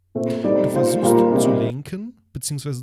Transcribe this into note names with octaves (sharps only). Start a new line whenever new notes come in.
A#2 A3 C4
G3 C4 D#4 A4 D5
A#3 F4 C5
A#2 G3 A#3 F4 A#4
C3 D#3 G3 A#3 D#4